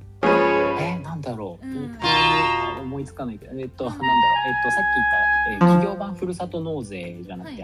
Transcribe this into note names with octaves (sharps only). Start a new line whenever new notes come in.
F3 G#3 C#4 G#4 B4 C#5
B2 F4 A#5 E6
A#5
G#5
F3